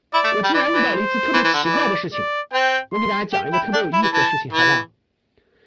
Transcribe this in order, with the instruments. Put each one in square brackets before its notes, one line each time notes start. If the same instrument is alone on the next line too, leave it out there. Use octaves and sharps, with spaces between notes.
[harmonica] E4 [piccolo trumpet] D5
[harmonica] A3
G3
[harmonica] E3 [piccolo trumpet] D5
[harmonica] E3
[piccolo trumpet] C5
[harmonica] E3
E3
D3
E3
[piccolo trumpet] D5
D5
[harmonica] C4 [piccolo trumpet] G5
[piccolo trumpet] C6
[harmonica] G4 [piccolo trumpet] G5
[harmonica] E4
D4
E4
E3
[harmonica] E3 [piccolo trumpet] A5
[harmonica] E3